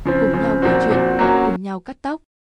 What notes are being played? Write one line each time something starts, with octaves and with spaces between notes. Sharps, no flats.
C#3 F3 C4
C#3 F3 C4
A#2 F3 C4 F#4
A#2 F3 C4 F#4
F#3 A#3 C#4 F#4